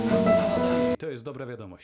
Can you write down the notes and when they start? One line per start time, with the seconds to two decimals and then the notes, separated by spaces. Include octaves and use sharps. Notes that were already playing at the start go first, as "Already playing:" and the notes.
Already playing: A2 A#3
0.11 F#2
0.25 F2 E5
0.41 F2
0.57 B3